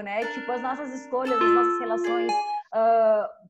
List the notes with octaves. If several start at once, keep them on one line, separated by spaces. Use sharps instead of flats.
D4 A#4
A4 A5 E6
F4
G#4 D5
G#5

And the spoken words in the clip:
né? Tipo, as nossas escolhas, as nossas relações, uh,